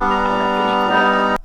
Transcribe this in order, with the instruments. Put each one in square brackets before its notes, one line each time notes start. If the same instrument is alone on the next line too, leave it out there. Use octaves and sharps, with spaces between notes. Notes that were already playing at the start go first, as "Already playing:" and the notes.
Already playing: [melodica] G3 B3 D4
A#5
G3 B3 D#4